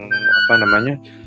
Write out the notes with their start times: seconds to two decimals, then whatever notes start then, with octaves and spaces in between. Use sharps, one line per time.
0.11 G6
0.31 F#6
0.51 F#6
0.65 F6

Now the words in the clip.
apa namanya